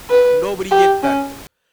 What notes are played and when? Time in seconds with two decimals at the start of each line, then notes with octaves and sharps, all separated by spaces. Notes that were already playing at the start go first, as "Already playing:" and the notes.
0.10 B4
0.71 G4
1.03 C#4